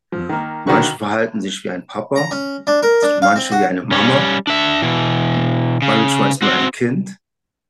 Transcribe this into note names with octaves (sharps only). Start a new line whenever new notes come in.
F3
D#3 A#3
D3 D#3 F#4 A#4 B4 C#6
A#5
C#4
D4
A#4
D4
F5
C4
F#4
G3 C#4
D4 E5
B2 E3
C#3
C4 F#4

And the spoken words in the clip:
Mhm. Manche verhalten sich wie ein Papa, manche wie eine Mama, manchmal ist man ein Kind.